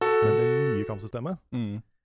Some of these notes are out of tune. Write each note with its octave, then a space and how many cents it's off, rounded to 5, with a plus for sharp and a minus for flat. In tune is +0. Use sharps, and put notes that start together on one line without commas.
F#4 +0 A4 +0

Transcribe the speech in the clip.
Men Ja. det nye kampsystemet Mm.